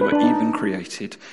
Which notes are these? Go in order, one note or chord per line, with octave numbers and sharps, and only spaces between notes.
B4
D4
D#4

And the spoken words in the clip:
were even created.